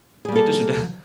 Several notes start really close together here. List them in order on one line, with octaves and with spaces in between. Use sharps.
G#4 G3 A#3 A4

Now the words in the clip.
Itu sudah